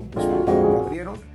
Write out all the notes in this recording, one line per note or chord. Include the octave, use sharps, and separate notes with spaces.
F2 D3 G#3 F4
F#4
F2 D3 G#3 F#4
G#4